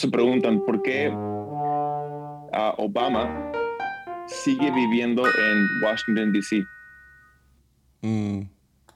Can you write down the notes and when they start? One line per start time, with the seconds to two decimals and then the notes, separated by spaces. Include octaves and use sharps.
0.14 G4
0.93 G#2
1.47 D3
2.99 F#4
3.14 D#2
3.35 D4
3.54 A#4
3.80 G5
4.07 F4
4.31 C5
4.59 F3
4.73 A#5
5.24 D#6 F#6 A#6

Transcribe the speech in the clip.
se preguntan por qué ah, Obama sigue viviendo en Washington, D.C. Mm,